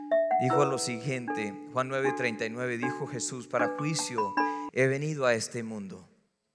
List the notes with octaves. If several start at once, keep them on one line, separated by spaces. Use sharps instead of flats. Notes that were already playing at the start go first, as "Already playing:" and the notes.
Already playing: D4
E5
F#5
E4 B4 E6
D4 A4
D4 F#4 A4
D4 F#4 A4
D4 B4 D6
D6
A5
B5
D4 A4 B5